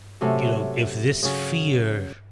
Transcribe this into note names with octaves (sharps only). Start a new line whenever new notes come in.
C3 F#3 A3 C#4
C#3 F#3 C#4